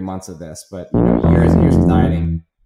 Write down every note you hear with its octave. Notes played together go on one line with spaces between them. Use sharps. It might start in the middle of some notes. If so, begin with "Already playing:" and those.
A#1
F1 E2